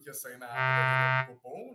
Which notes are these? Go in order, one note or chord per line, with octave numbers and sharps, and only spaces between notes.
C3